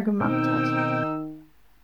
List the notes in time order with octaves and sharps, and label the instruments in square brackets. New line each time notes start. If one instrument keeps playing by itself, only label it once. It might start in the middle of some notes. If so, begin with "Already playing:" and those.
[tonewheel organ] B2 C4 G5 [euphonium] D#3 [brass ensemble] D#4 [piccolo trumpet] E6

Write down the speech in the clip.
gemacht hat.